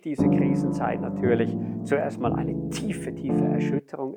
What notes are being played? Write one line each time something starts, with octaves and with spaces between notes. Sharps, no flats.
G1 G2 D3 F3 C#4
A2 F3 A#3 D4 G4
C#2 C#3 E3 A3 E4
D3 F3 A3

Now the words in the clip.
diese Krisenzeit natürlich zuerst mal eine tiefe, tiefe Erschütterung